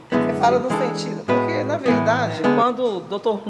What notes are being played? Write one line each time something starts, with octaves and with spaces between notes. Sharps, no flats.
F#2 D3 G#3 B3 E4
E3 G#3 D4 A4
A2 G#3 B3 F#4 B4
A2 E3 B3
D3 G#3 B3